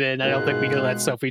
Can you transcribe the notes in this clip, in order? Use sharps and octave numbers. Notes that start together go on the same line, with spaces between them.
G#2 B2 G#3 D#4 F4 F#4 A#4 F#6